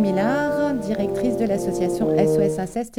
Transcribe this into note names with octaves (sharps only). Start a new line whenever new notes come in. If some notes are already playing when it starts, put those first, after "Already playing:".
Already playing: D2 D3 F3 D4
G2 D#3
F2 C3 F3 G3
C2 A#2 F3
D#2 D#3